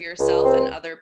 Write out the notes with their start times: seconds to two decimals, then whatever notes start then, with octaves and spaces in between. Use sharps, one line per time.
0.19 C#2
0.44 C4